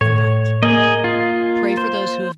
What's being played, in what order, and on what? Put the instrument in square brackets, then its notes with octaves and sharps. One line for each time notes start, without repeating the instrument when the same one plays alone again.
[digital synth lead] A2 [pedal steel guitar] C#5
[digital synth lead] A#3 [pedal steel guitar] G#4 D#5
[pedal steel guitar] F4
C5